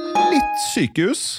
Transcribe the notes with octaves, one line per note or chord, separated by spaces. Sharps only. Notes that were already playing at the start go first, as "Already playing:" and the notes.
Already playing: D#4
G#5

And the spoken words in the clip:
litt sykehus.